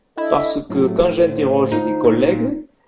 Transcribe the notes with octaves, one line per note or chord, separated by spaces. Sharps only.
D4 E4 A4 D#5
A2 F#3
D3 C5
D#4 F4
A#2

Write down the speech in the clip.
parce que quand j'interroge des collègues,